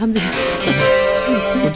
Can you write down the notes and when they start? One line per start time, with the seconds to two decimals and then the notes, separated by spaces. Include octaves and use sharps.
0.16 E2
0.33 D#2 C#3 F3 C4
0.61 G3
0.78 D3 C5 E5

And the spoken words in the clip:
haben sich. Ähm, und